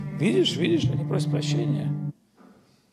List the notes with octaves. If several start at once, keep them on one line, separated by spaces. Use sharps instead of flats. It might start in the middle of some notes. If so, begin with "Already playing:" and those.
Already playing: D3 G3
A#3
A#3
A#2 F3
A#2
D3
D3
D3 E3
D3
D3
G3
C#4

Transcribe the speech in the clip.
видишь, видишь, они просят прощения.